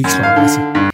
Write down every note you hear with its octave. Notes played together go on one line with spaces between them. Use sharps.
F#2
F5
D3
G2